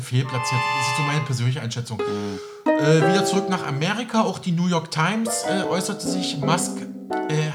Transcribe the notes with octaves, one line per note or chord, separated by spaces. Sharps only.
G#4 D5 A5 C6
G#4
D#4 D#5
E4 G4 C#5
A#4 B4 D5 E5 F5
D#4 D#5 F#5 A#5 B5
D4 A4
B3 C#4 G#4 E5
G3 B3 C4 G#4 E5 B5
D#4 F#4 A4 E5 F#5 A5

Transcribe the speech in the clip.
fehlplatziert. Das ist so meine persönliche Einschätzung. Mhm. Äh, wieder zurück nach Amerika. Auch die New York Times äh, äußerte sich. Musk äh,